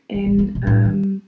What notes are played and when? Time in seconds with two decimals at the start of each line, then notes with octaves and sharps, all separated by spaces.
0.15 F2
0.26 A1
0.39 A#3
0.55 B2
0.67 A2
0.85 D#3